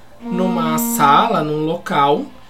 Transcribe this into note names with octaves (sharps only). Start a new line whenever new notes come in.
A#3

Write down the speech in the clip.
numa sala, num local,